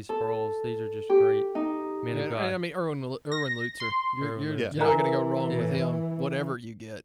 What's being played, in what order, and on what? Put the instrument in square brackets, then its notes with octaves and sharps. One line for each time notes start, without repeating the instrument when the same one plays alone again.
[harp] A4
G4
D#4
[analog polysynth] A#6
C6
[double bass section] E3 [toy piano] A#4 G#5 A#5